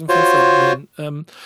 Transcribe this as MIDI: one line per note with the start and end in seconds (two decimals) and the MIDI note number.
0.09 0.73 65
0.09 0.73 66
0.09 0.73 72
0.09 0.73 73